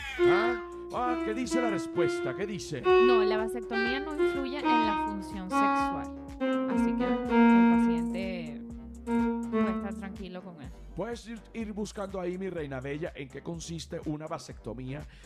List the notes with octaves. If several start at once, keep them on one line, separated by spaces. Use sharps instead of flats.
F4
E4
E4
F4
F#4
G4
F4
D#4
C#4
C4
A#3
B3
A#3
A#3
A3